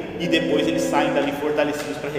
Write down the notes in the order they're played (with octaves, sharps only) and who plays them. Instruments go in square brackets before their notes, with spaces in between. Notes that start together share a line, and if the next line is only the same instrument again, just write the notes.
[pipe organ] C4 E4 C5 C#5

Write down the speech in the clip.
e depois eles saem dali fortalecidos